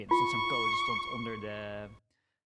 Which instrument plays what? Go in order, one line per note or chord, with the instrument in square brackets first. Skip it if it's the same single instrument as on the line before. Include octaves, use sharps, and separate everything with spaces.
[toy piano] F4 [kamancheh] C#6